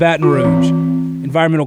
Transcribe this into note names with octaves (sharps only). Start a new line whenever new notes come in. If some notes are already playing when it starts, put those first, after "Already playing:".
F4
E3
C4